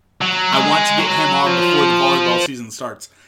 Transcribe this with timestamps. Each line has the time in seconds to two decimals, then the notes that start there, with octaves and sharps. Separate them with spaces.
0.21 F#3
0.53 G#3
1.00 F#3
1.47 F3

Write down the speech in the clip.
I want to get him on before the volleyball season starts